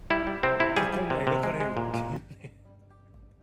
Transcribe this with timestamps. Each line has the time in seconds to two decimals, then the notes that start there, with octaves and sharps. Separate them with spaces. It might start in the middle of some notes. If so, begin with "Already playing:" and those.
0.10 G3 E4
0.27 G3
0.43 C3 C4
0.60 C3 E4
0.77 G3 G#4
0.93 G3
1.10 C3
1.27 C3
1.43 G#3
1.60 G#3
1.77 A#2
1.94 A#2